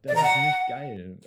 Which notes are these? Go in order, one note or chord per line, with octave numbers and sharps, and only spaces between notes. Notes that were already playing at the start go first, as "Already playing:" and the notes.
D5
A#5
F#5